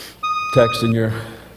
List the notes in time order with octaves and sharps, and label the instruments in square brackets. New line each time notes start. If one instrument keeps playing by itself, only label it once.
[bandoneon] D#6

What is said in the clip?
text and you're